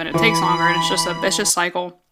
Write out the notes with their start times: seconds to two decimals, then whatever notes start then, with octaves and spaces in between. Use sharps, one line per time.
0.14 E3 B5